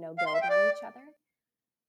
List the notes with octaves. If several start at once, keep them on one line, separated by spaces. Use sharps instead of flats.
F5
C6
E5
G5
D5